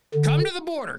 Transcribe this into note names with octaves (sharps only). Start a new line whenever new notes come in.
D3